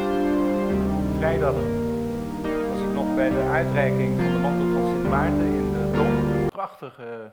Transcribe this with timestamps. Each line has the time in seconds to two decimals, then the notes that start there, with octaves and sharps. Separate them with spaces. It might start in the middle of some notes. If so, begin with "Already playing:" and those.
Already playing: G3 D4 F4 C5
0.70 D2 C3 D#3 G3
1.56 G2 D#3 A#3
2.44 G3 A#3 D#4
3.31 C2 C3 G3
4.18 F3 A#3 F4
5.05 D2 D3 G3
5.91 D2 D3 G3 A#3 F4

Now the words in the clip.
Vrijdag was ik nog bij de uitreiking van de mantel van Sint Maarten in de Dom. Een prachtig